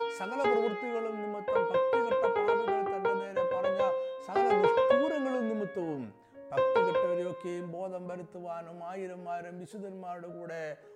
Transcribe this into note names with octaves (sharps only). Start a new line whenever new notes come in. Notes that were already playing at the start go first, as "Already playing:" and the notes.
Already playing: A#4
G#4
C5
A#4
C5
A#4
C5
A#4
G#4
A#4
G4
G4
A#4
C5
C5
C#5
C5
G4
G#4
A#4
C5
C#5
C5
A#4
C5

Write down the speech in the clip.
സകല പ്രവൃത്തികളും നിമിത്തം ഭക്തികെട്ട പാപികൾ തന്റെ നേരെ പറഞ്ഞ സകല നിഷ്ഠൂരങ്ങളും നിമിത്തവും ഭക്തി കെട്ടവരെയൊക്കെയും ബോധം വരുത്തുവാനും ആയിരം ആയിരം വിശുദ്ധന്മാരുടെ കൂടെ